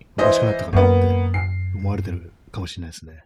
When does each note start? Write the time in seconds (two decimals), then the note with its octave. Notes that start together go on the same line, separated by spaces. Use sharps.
0.18 E3 C5 D#5
0.73 F#2 A#3 B3
1.34 C7